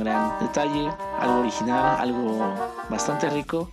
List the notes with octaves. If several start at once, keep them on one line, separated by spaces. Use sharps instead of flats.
F#4
D#4 G4
G3
D#4
D#4
G3
G3
G3
D#4
G4
G3 F#4
D#4
D#4
D#4 F#4
C4 G4
C4
G3
G3
A#3 G4
A#3 F#4
F4
G4
A#3
D4 G4
D4
A#3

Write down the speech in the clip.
gran detalle, algo original, algo bastante rico.